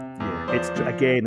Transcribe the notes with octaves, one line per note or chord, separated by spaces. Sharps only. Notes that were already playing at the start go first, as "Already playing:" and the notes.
Already playing: C3
E2
F3 C5 D5
F3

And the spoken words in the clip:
Yeah, it's again,